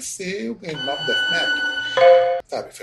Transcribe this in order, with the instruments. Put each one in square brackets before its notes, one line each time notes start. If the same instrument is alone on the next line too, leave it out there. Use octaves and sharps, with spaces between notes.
[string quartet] F#6
[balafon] C5 F5